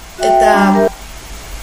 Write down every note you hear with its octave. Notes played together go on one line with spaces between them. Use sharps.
F#4 E5 G5
G3 D4 A#5
G4 A#4 E5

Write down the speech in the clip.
это